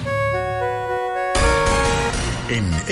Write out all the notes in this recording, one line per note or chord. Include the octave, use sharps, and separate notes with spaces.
C#5
F#4
B4
F#4
C#5
A#4
G#5